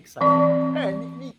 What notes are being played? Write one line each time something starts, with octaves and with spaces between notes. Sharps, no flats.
E3 C4 D5